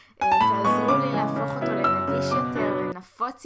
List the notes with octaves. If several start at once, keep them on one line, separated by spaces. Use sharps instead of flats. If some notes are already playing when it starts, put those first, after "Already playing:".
G#5
A5
A2 B5
G#3 B3 C#6
C#3 D6
E3 G#3
C#3
F#3 B3 E4
F#2 E6
C#3 F#3
B2 D6
F#3 B3 D4